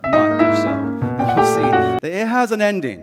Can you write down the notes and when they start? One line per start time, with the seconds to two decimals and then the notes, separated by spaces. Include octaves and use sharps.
0.04 E5
0.13 G#2 D#4 D#5
0.31 A#3
0.39 E4 E5
0.48 G#2
0.66 C#4
0.84 A#3
1.02 B2
1.19 A#2 G5
1.29 F#5
1.37 A3 G4 G5
1.55 A#2
1.63 G5
1.73 F#2 F#4 F#5